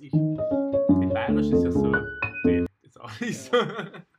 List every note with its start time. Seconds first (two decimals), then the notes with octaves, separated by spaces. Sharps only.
0.13 D#3
0.38 D#5
0.51 C#4
0.73 C#5
0.89 F#2
1.10 C#5
1.28 D2
1.52 F2
1.75 C#2
1.93 F#6
2.22 D#7
2.44 F2